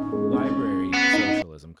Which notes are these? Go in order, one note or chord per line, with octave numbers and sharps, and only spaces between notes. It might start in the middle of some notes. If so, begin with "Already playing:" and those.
Already playing: C#4 D#4
G#3
C#4
B3
D#4